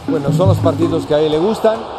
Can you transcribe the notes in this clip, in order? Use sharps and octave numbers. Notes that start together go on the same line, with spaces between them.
C#4
D#3
G#2
C#4
F4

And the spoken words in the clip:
Bueno, son los partidos que a él le gustan